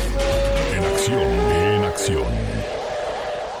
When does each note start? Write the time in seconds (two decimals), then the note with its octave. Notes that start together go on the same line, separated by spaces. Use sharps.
0.15 C#4
0.77 G3
1.11 G3
1.37 G#4
1.98 G2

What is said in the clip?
En acción, en acción.